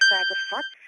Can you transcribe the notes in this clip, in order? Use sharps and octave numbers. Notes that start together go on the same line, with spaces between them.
G6